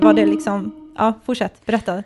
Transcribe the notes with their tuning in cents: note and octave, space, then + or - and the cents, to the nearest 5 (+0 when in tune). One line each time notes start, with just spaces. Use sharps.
D#4 -10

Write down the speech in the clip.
Var det liksom, ja, fortsätt, berätta.